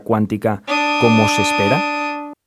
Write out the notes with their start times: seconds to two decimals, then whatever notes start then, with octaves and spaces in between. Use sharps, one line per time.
0.67 D4 D#6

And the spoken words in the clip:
cuántica como se espera?